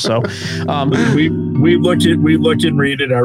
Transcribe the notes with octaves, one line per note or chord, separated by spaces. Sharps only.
G2 E3 B3 E4 G4
G2 E3 B3 E4 G4
G2 E3 B3 E4 G4
G2 E3 A#3 D4 F#4
G2 E3 A#3 D4 F#4
G2 E3 A#3 D4 F#4
G2 E3 A#3 D4 F#4
E3 G3 C#4 E4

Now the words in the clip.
So um, we we look at we look and read it.